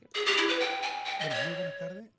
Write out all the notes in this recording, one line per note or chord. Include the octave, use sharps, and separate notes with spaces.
G#4
G4
E4
B4
G5
G#5
G5
D#5
D#5
C#5